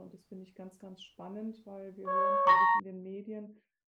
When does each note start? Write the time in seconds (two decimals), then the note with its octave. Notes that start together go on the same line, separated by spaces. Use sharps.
2.06 C#5
2.47 A#5 C#6 A#6